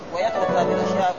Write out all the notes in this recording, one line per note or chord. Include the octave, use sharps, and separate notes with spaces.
F#5
E5
D5
C#5
F#3 B4
A4
G#2
C#5
D5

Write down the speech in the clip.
ويترك هذه الأشياء